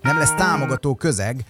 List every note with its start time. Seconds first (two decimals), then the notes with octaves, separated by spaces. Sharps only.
0.05 D#3 A#4
0.21 D#3
0.38 G#3
0.54 D#3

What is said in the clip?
Nem lesz támogató közeg.